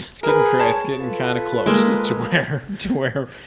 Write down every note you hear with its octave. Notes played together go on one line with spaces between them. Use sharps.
G#4 A#4 B4
C#5 A5
F4 A4 B4
G#3 A#3 E5 D6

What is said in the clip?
it's getting cra- it's getting kind of close to where to where